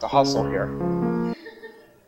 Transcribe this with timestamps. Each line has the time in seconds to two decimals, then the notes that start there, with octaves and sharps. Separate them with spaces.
0.13 C#3
0.36 C#2
0.58 C#2
0.80 F3
1.02 A#3